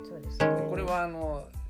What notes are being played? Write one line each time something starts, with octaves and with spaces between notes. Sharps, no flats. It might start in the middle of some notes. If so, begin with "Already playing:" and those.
Already playing: A3 D4
D#3 G#3 C#4